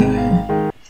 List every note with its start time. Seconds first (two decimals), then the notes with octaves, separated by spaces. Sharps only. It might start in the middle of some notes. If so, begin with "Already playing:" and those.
Already playing: G#1 G#2 G#3
0.17 F5
0.49 D#3 G#3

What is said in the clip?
Mhm.